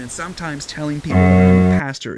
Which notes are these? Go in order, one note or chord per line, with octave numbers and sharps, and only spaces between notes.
F#2